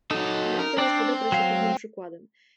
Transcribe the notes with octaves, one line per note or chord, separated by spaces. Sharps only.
F#3 D#4 A4
A#4
C4 D4 D5
F#3 F5